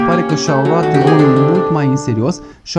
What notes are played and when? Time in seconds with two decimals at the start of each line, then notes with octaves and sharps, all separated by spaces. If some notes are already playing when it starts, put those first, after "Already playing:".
Already playing: A#3 G4
0.12 C#4
0.29 C#4
0.47 A3
0.65 F#3
0.83 D#3 F#4
0.94 G4
1.01 C3
1.07 G#4
1.19 D4 A4
1.36 D4
1.55 D4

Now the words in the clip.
pare că și-au luat rolul mult mai în serios și